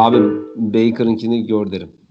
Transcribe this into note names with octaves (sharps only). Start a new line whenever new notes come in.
D#4 G4 A4 B4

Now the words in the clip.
Abi yani. Baker'ınkini gör derim.